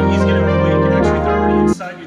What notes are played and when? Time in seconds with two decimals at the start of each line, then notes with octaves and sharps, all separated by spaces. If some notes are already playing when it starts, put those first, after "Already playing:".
Already playing: F2 D#3 G3 A#4
0.20 C5
0.46 D5
0.99 D#2 D#3 G#3 F4
1.26 G#4